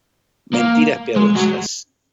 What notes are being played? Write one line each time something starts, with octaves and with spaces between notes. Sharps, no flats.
A#3
G#3
F#3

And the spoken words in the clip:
Mentiras piadosas.